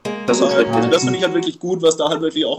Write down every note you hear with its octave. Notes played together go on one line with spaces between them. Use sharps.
G#3 A#3
F#3 A#3
C#4
F#4
F#4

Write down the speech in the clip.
das ist halt, also das finde ich halt wirklich gut, was da halt wirklich auch